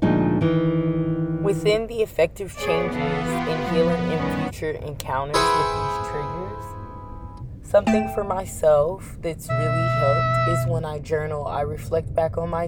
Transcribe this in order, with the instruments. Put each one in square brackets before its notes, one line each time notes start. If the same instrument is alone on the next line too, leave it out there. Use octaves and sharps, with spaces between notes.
[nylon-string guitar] D2 A#2 F3 G#3 D#4
D#3 E3
[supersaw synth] B3 [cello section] G#4 C#5 D5
[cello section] E3 A4 F5
F4 G4
F3
D#3 G3 C#4
[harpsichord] E4 G#4 B4 C5 F#5 G5
[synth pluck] A3 G5 E7
[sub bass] B2 [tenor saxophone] E5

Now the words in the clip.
Within the effective changes in healing in future encounters with these triggers something for myself that's really helped is when i journal i reflect back on my